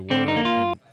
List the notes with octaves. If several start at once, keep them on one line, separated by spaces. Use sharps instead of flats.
D3 C4
D#4
A#3
F4